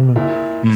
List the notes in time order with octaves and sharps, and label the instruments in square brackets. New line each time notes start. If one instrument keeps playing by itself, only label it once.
[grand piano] A#2 [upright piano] E4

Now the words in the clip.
là. Hmm.